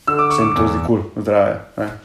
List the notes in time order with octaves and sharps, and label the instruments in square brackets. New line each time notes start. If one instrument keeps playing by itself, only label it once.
[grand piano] D3 E6
D6
C#6
D6
E2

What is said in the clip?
se jim to zdi kul, cool, zdravje.